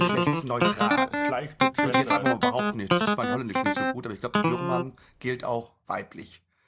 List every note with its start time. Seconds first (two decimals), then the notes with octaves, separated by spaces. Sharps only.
0.01 F3
0.09 G#3
0.17 F3
0.27 D3
0.33 E3
0.61 F3
0.65 G#3
0.81 G#3
0.91 D4
0.98 C4
1.14 D4
1.61 C4
1.78 D4
1.94 C4
2.10 D4
2.26 C4
2.43 B3
2.59 G#3
2.91 F3
3.01 A3
3.07 G#3
3.23 B3
3.55 C4
3.66 D4
3.76 C4
4.35 G#3
4.44 E3
4.51 F3